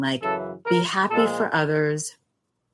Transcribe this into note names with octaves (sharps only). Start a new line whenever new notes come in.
F#2 C#3 E3 A4
A#4
A#2 F3 G#3 A4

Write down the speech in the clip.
like, be happy for others,